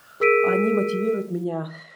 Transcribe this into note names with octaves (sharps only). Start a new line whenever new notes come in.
G#4 A#4 E6 B6 D7 D#7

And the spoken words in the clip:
они мотивируют меня